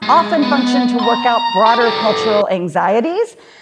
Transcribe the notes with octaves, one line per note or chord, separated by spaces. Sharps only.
G#3
B3
A#5 C6
G4
G4 A4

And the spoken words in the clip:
often function to work out broader cultural anxieties.